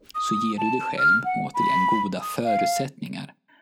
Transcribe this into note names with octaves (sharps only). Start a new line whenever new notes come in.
D#6
A5
F6
F#5
B5
D#6
F5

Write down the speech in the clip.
så ger du dig själv återigen goda förutsättningar